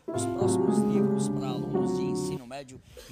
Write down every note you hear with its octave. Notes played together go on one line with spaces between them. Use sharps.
E4
C2 F4
C2 F#3 F#4
G4
C#3 G#3 G#4
C#3 G3 G4
D3
F3
F2 F#3 F#4
D3